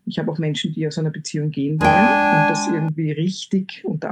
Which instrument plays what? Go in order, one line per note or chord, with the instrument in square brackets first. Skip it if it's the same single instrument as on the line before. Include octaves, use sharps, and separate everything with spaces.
[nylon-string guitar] G#3 G5 [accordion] D4 G#5